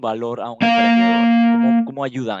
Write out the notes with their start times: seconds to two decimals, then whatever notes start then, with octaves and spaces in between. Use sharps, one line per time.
0.62 A#3 F5